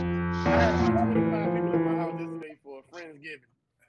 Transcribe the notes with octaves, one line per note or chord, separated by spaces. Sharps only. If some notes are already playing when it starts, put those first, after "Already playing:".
Already playing: F2
E2
F2
A#2
A2
E3
F3
E3